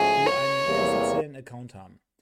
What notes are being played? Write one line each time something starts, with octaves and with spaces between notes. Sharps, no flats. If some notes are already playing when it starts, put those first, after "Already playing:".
Already playing: G#2 F3 A3 C#4 F#4 G#4
C#5
E2 C3 E3 G3 A#3